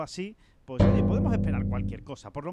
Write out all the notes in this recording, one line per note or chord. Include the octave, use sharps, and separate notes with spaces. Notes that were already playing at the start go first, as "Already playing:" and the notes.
E1 G2 A#2 E3